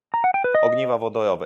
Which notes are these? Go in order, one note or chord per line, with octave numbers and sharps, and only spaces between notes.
A#5
F#5
G5
B4
D#5